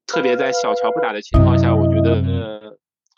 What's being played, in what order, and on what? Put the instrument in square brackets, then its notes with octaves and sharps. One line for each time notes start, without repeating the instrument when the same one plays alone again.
[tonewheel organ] B4 F5
[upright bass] F#2 C3 [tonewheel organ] E4 D#5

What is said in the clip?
特别在小乔不打的情况下，我觉得